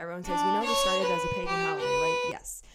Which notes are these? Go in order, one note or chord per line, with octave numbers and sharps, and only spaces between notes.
D4
C#5
B4
G4
B4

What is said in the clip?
everyone says, you know, this started as a pagan holiday, right? Yes.